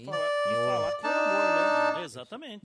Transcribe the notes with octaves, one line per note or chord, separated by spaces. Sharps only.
D5
D4 D#4 A5